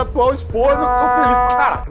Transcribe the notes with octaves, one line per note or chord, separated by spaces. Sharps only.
B3